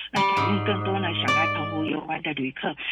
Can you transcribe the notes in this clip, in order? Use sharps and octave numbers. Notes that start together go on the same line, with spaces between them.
G3
G#2
D5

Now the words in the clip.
那载运更多呢，想来澎湖游玩的旅客，